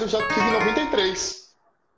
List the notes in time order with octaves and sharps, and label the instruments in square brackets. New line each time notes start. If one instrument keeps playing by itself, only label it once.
[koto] C#5
D#4
F#4
A#4
F4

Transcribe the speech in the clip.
eu já tive 93.